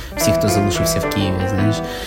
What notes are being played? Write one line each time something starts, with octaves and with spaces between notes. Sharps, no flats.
G3
D4
E3 E4
B3
A2 F3 F4
A2
E3 E4
G3
D3 G3 D4
A2 C4
B3 C4
E3 B3
G3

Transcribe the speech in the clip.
всі, хто залишився в Києві, знаєш,